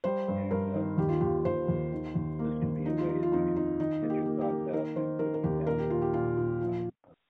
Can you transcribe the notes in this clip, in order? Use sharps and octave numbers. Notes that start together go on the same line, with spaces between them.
G3 C5
G2
G2 A#4
D#3
D#2 G4
F4
D#2 G4
D#2 C5
D#2
D#3
D#2
A#3
D#2
F3 D#4
F4
F3 D#4
F4
F2 D#4
F3 D#4
D#3 D#4
A#3
G4
A#3
G4
A#3
D#3 A#4
D#3 C5
D#3 A#4
A#4
D#2 G4
A#2 A#4
G4
A#2 F4
G4
A#2 F4
A#2
F3